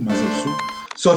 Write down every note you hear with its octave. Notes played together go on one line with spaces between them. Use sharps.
A3 D4 C5
C6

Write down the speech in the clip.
mais ao sul, só